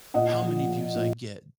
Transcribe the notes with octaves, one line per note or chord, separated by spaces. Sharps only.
A#2 D#5 F#5
F3
F3
A#2